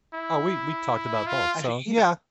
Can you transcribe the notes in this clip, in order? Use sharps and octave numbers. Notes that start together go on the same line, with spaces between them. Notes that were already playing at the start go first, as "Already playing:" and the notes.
E4
F4